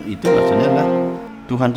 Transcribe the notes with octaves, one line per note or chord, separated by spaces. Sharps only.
C3 F3 C4 A#4 F5